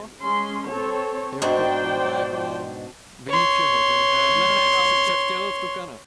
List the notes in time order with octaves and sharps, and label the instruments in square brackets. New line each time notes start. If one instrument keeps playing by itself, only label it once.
[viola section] G#3 C#4 C6
C4 A4 C#5
[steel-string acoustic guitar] G#2 B2 D4 [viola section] C5 D5 G5
[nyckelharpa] C#5 C6